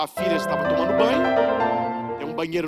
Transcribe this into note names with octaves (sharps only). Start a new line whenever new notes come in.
G3 C5 E5
C5 E5
E3
C5
C4 D5
E5
D5
C3 E5
A#4 D5
C4 C5 E5
E5 G5
A3 A#4 D5
C5
A#2 F5 A5
A#2
A#3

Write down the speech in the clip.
a filha estava tomando banho, tem um banheiro